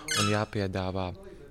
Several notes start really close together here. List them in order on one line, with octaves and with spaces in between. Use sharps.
C7 F#6 G#6 D#6 E6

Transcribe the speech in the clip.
un jāpiedāvā